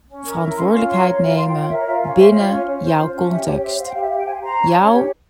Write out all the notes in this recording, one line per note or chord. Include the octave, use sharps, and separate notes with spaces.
C#4
A#4
E4 A#5
C#4 C6
F4 C6
C#5 C6
A#4
F4
F4 C6
G5
C#5
G5
A#4 E5
C#5
F4 E5
C#4 F5
C5 E5
F4 C#5
C#4
C#4
C5
F4
C#4
G4 E5
G4 C#5
C5 E5
C5 F5
G5
G4 F5
E5
G4 F5
G5
C5 G#5
C5 A#5
C#4
C#5
G4